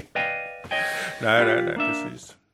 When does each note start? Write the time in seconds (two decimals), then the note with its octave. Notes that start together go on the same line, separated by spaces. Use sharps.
0.15 B4 D5 D#5 F5 G5 G#5
0.71 C#5 D#5 G5 G#5
1.38 F4 G4 B4
1.76 A#3 D4 E5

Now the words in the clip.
nej, nej, nej, precis.